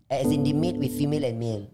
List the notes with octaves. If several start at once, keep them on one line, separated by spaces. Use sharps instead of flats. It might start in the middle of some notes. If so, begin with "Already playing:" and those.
C#2 G#2 B3 D4 A4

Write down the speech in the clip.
as in they mate with female and male